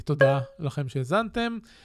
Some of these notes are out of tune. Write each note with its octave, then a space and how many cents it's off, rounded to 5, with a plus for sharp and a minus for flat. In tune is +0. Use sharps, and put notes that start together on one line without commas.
C#5 -25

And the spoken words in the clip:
תודה לכם שהאזנתם.